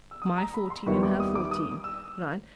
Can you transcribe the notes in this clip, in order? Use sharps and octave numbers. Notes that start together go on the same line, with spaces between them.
E6
D#6
A#5
B5
C6
D#2 D#3 G3 B3 E4 C#6
D6
D#6
D6
D#6
E6